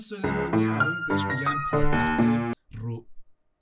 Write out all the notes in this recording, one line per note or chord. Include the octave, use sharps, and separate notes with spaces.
C#2
A2
F6
G2
A#6
D#6
D3
D#2
A#2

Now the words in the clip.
سلیمانیه الان بهش میگن پایتخت رو